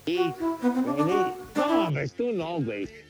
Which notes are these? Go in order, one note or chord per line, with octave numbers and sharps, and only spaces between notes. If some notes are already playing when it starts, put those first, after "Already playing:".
F#4
E4
B3
C4
D4
D4
F#4
D4
E4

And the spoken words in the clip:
Sí. René. No, hombre, tú no, güey.